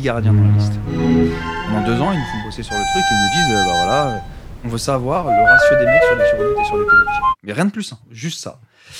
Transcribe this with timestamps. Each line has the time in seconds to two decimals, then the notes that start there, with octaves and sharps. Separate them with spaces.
0.14 G#2
0.81 E2 C#3 B3 G#4 B6
1.27 A5 C6 F6 G6
1.58 F3 F#5
1.97 G#5 A5 B5 A6
2.71 G5
5.27 F5
5.46 F#6
5.60 D5
5.86 E5
6.01 B4
6.19 D5
6.38 G#4
6.57 G#5
6.72 G#4
6.88 F6
7.07 G#5
7.22 C6